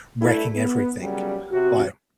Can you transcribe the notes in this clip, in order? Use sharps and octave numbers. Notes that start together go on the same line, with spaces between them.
G2 A3 E4
B3
A#2 C#3 F#3 G3
C3 F#4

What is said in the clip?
wrecking everything, like